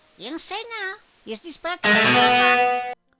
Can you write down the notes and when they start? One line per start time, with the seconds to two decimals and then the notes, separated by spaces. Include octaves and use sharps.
1.85 G#3
1.95 A3
2.05 B2
2.14 B3